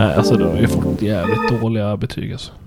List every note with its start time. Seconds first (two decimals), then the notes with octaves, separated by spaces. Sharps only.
0.17 G3 A3 D4 G4
0.54 F2 D3 F#3 A3 C4
1.23 A3 A#4 A5 D#6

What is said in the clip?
Nej, alltså den har ju fått jävligt dåliga betyg alltså.